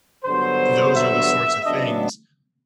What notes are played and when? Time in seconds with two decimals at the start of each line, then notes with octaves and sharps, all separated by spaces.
0.25 G2 D3 F#3 B3 C5
0.95 E5
1.65 C#3 F#3 B3 D4 D#5